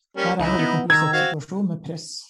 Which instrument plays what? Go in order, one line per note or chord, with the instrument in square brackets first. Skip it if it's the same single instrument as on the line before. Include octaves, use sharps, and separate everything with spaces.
[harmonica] G3 A#3 C#4
[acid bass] C#2 [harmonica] D#4 E4
[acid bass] B3
[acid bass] D#3 [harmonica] A#5 E6 [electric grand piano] G#6
[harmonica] C4 F#4 F5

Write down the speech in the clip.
det er en veldig komplisert situasjon med press